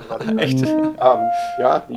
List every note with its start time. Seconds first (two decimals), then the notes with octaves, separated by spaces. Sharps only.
0.23 A3
0.43 C3
0.65 D#4
0.99 D#5
1.14 F5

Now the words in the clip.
gerade. Echt? Ähm, ja, die